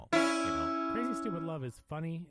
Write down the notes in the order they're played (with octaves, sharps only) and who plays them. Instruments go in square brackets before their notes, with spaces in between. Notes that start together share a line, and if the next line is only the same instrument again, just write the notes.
[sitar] C#4 E4